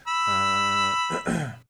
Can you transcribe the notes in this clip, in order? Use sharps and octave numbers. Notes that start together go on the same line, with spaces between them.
B5 E6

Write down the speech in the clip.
E,